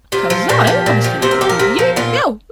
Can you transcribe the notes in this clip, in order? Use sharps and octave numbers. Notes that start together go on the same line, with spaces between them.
C3 F4
F3 F4
A#2 G4
F3
A#2
F3
C3 C5
A#4
F3 G4
A#4
C3
F3
A#2 F4